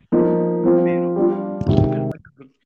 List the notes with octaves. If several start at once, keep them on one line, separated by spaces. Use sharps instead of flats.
F3 A#3 D#4
F3 C4 F4
G3 D4 F4
C3 D#3 G#3